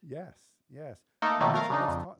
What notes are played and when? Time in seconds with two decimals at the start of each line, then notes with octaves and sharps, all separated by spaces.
1.22 A3 A#3 D#4 A4 A#4
1.40 B2 D#3 F3 F#3 A3 A#3
1.54 A3 A#4 F5
1.70 C#3 D4 D#4
1.88 F2